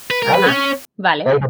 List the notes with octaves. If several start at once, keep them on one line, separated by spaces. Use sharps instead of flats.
B4
A#4
B4
C#4